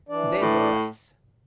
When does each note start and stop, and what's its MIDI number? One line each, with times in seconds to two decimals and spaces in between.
0.09 0.69 52
0.09 0.69 62
0.09 0.69 74
0.41 0.87 45